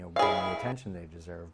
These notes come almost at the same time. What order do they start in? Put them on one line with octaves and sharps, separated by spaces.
F5 G#4 E4